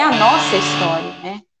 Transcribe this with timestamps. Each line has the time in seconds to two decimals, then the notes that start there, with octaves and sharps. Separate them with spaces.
0.12 D3 C#5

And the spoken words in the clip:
a nossa história, né?